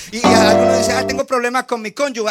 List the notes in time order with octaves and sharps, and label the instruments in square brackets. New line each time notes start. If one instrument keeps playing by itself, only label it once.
[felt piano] G2 [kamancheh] A#3 E5 [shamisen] B3 D4 F#4 [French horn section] F4 D5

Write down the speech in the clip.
Y, algunos dicen, ah, tengo problemas con mi cónyuge.